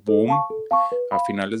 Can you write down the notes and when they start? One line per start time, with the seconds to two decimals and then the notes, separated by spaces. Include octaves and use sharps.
0.08 A4
0.28 F5 A5 C#6
0.50 A4
0.71 F5 A5 C#6
0.92 B4
1.12 F5 B5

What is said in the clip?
boom a finales